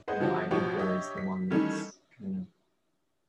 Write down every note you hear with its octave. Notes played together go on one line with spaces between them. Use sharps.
G#4 B4 C5 D#5 F#5
D3 F3 D4 F#4 G4
A1 B2 F3 G4 C#6
D4 G4 C#5 D#5 E5
B6
D#3 E3 G3 A3 C#4 D#4